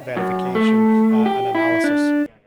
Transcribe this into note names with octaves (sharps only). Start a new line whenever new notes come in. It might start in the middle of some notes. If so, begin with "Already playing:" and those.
F#2
A3
G4
E4
D4